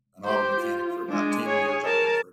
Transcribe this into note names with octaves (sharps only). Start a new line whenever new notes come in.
G4 C5
F4
G#3 D4
G#4 C#5
A#4 A5